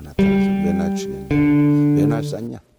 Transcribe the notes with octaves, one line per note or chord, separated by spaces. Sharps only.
G3
D3